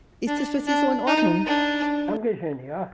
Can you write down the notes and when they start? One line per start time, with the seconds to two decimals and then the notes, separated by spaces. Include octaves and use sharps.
0.27 D4
0.67 D4
1.07 D#4
1.46 D4